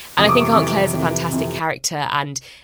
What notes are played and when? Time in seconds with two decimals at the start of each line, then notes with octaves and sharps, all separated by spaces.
0.17 F2 C3 E3 D#6
0.29 D6
0.41 C#6
0.53 F2 C3 E3 D6
0.94 F2 C3 E3
1.32 F2 C3 E3